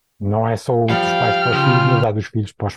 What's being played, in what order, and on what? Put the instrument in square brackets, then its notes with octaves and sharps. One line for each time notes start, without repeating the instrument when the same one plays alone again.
[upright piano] F3 G3 [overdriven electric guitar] F5 [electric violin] G5 F6
[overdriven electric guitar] C#3 [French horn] F4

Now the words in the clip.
Não é só o dos pais para os filhos, mas há dos filhos para os